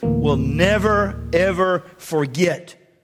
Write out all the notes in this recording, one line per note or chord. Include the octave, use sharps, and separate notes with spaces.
D2 A2 E3 A#3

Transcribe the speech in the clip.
will never, ever forget.